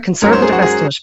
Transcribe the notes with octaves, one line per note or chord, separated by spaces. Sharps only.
G#2 F#3 C#4 A#4
C5
G#4
F#4
G#4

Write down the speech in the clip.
conservative estimate